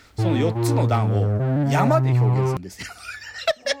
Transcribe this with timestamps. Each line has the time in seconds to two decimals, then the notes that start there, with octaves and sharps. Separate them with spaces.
0.18 A2
0.55 A#2
0.91 A2
1.15 G#2
1.39 C3
1.56 D3
1.63 C#3
1.88 C3
2.12 B2
2.35 C3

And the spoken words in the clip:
その4つの段を山で表現するんですよ。